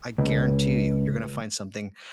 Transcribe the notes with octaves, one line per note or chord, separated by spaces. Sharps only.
C#2